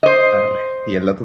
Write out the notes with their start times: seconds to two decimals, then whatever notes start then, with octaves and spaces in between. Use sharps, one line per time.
0.03 C5 D#5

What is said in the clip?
Arre. Y el dato